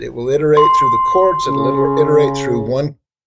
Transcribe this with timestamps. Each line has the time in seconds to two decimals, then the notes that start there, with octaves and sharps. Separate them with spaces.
0.57 C6
1.48 C#3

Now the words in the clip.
It will iterate through the courts. It'll iterate through one